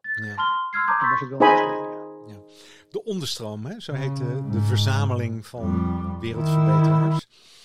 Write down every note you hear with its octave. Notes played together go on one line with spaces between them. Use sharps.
A6
A5 C6 F6 G7
C6 E6 F6 G#6 C7
A5 A#5 D6 D#6 G6 G#6
C6 C#6 E6 G6 A6 B6
D#4 G#4 C5 D#5 G#5 B5
C#3
G#2
F2 G3
D#3 E4